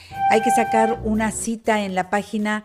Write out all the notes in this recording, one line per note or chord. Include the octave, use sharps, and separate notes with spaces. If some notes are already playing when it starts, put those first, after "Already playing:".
G5
B1